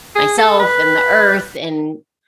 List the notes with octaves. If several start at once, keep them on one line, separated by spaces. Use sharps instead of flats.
G#4
A4
B4